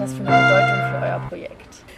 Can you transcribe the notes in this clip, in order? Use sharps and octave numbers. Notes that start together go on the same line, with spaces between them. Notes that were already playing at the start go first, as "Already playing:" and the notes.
Already playing: C3
C2 F5